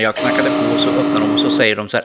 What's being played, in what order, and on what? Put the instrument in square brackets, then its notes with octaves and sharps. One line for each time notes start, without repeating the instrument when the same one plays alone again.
[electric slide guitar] D4 F4 G4 A#4 D#5